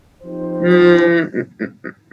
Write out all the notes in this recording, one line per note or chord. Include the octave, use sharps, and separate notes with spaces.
F3 C4 D#4 G4 C5